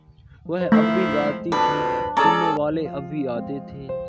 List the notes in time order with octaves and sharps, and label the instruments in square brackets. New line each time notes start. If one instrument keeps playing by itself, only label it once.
[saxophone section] D#3 F3 E4 [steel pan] A3
[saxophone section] F2 B2 [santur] D4 [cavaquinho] B4
[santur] C#4 G#4 A5 [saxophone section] A4 D5 [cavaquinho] A#5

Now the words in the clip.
वह अब भी गाती थी, सुनने वाले अब भी आते थे,